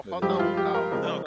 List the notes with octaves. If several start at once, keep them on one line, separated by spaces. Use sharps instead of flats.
G2 F3 G#3 G4
F4
G4
A#4
C#3 F3 G#3 C4 A#4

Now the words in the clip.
beleza. falta um, calma. Não, falta